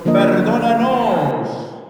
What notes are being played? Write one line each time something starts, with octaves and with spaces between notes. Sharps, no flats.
D3 F3 A#3 A#4 D#5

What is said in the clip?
perdónanos